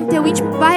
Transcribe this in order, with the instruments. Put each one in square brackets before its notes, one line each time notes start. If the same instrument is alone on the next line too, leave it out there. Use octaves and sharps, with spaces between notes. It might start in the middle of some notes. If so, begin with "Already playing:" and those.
Already playing: [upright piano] A#2
F3 B4
G#2 A#4
G#3 B4
C#5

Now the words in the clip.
no teu íntimo, vai